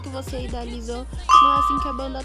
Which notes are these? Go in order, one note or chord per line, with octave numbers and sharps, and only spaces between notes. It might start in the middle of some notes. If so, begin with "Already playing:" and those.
C6 D6 D#6